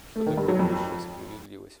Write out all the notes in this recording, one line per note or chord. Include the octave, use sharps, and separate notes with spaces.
A3
D#3
G2
F#3
F2